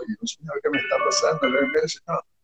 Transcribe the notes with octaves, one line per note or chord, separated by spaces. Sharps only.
F#6 A6 C#7 D#7 E7 F#7
D5 C#6 D6
F#6 C7 F#7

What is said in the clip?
Y un señor, ¿qué me está pasando? Le dice, no,